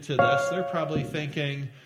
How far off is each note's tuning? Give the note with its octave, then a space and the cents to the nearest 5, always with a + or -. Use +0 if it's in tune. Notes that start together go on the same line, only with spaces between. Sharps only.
C#5 +0 F5 +0